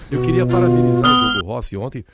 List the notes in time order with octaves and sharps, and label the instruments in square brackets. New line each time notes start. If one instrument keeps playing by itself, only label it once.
[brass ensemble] B2 [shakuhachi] F#4
[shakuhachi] F4
[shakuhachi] B3 [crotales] D#6 F6 G7